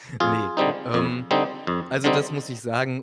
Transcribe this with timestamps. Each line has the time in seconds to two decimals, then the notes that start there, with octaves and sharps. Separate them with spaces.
0.20 F2 F4 G#4
0.57 D3 G3 C4 D#4
0.94 F2
1.31 D3 G3 C4 D#4
1.67 F2
2.04 D3 G3 C4 D#4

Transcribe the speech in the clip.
nee. Ähm, also, das muss ich sagen.